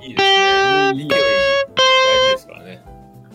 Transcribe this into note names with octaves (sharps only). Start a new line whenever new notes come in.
G4
C#5
C5